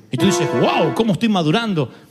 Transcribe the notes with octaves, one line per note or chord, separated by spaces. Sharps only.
E4 F4 B4 A5 C#6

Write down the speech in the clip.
Y tú dices, wow, ¿cómo estoy madurando?